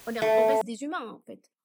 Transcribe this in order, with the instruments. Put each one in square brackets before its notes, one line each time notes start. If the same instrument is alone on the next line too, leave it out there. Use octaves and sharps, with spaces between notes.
[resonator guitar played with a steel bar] A3